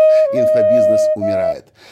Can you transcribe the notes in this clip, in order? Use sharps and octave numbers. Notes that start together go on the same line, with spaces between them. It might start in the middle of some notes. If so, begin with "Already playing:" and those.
Already playing: D#5
C#5
D#5
E5